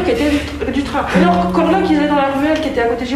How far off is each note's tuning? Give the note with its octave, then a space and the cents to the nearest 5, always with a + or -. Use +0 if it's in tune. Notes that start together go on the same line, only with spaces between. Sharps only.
F#3 -15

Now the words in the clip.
qui était du, du train. Mais alors, encore là qu'ils étaient dans la ruelle qui était à côté de chez